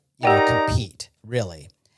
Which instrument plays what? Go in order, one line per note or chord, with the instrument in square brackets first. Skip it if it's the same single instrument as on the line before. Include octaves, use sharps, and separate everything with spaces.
[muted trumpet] D#4 [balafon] G4 F#5 G5 [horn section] A#4 D5 A#5